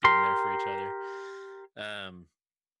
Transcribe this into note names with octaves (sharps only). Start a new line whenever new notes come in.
G4 A#4 C6